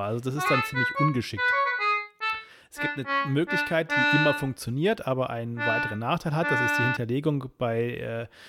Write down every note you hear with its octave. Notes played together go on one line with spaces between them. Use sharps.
F#4
G#4
A4
B4
C#5
B4
C#5
B4
G#4
A4
D4
C#4
D4
D4
D4
D4